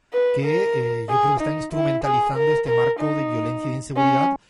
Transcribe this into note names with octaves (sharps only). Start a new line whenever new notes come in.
B4
A#4
G#4
D#4
E4
G#4
A#4
A#4
D#4
C#4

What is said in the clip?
que eh, yo creo que está instrumentalizando este marco de violencia y de inseguridad.